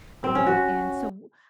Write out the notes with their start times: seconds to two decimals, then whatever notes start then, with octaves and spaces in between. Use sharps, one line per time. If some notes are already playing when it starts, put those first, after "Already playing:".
0.24 C4
0.35 C#4
0.47 F#4